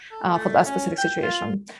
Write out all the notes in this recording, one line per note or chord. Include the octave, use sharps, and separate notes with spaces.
A4
A3
C#4
G5
F4